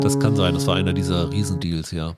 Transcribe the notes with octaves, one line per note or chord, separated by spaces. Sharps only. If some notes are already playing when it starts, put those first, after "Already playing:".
Already playing: C#3